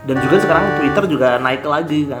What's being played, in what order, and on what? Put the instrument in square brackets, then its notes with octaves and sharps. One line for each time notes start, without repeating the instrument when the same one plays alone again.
[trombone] D3 [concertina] F#4 G4 D5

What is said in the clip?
Dan juga sekarang Twitter juga naik lagi kan?